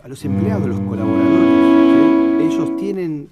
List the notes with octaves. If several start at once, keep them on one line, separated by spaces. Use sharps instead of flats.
G2 A#2
B3 C#4 E4